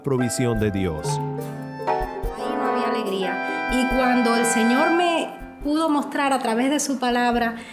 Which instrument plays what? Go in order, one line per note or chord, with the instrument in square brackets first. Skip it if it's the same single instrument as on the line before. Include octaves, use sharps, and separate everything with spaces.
[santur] E5 G5
[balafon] D3 A5
[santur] F#4 A4 A#5 [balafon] D#5 G#5
[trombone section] C#3 A3 B3
[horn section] B4 E5 F#5 G5